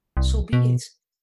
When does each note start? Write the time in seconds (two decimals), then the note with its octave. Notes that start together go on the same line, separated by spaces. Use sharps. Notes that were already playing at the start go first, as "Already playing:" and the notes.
0.17 C2
0.53 B2